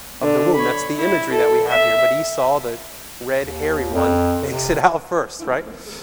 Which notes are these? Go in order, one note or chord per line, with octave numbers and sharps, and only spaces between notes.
D3
C#5 B5
E4
A4
E5
D#2
F2
C3